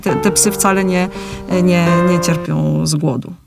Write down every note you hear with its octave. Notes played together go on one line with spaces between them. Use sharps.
D2 A4
A#4
G3
G3
G3
G2
F3 C5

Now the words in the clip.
Te, te psy wcale nie, nie, nie cierpią z głodu.